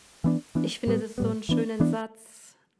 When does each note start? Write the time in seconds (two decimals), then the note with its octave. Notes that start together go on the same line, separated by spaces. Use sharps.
0.24 E3 B3 D4
0.55 E3 B3 D4
0.87 A2 G3 B3
1.18 A2 G3 B3
1.49 E3 B3 D4
1.80 E3 B3 D4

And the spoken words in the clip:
ich finde das so einen schönen Satz.